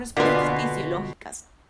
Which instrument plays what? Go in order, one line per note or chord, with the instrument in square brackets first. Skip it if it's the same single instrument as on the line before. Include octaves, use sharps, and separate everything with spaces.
[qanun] B2 F4 G#5 [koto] D3 [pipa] A#3 B3 [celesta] C6 B6